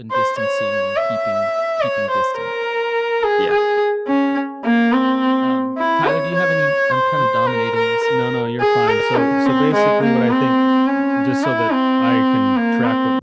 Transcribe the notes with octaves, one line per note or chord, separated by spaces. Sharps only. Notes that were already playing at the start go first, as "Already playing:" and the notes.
C5
C#5
E5
C#5
C5
A#4
G#4
G#4
C#4
A#3
C4
E4
C#5
C#5
C5
A#4
A#4
A#4
G#4
A#4
C#4
C4
G#3
A#3
C4
C#4
E4
C4
A#3
C4